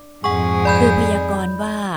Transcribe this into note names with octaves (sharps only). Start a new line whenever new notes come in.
F2 G#2 G#4 F#5 C#6
D5 B5 G6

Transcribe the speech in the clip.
คือพยากรณ์ว่า